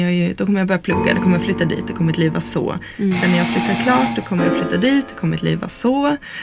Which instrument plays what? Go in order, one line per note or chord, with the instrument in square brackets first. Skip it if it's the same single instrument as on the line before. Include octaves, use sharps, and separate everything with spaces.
[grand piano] G1 A#2 F#3 A4 B5 D#7
[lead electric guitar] D2 A#2
[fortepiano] F3 A3 C4 C#4 E4 F4